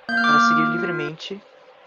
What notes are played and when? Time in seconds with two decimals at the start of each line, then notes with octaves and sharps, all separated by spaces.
0.09 A#3 G6
0.17 F6
0.24 D6
0.32 A#3 F6
0.56 F4
0.78 F4